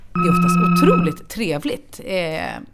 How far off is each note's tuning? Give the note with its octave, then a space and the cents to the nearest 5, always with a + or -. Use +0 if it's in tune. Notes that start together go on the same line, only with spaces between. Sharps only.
F3 +0 E6 -45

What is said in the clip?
Det är oftast otroligt trevligt eh,